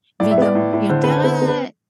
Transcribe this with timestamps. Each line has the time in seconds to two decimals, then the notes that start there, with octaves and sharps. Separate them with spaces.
0.20 A2 D5
0.31 E5
0.38 B3 D5
0.55 A2
0.73 A2
0.89 D3 C5
1.03 D3 B4
1.17 C5
1.24 B3
1.42 B3
1.48 B4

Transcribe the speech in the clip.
והיא גם יותר אה,